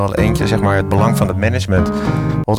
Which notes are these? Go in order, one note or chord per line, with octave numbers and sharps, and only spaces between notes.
C#2 D#3 F3
D3 G3
C#3 F#3 G#3
F#2
D2 G#3
A1 C3 D#3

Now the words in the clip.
al eentje, zeg maar, het belang van het management dat